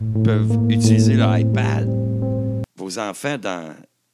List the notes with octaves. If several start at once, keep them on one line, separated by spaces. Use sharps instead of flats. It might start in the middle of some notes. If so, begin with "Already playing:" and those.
Already playing: A2
A2
A#3
A2
C4
G3
C4
C4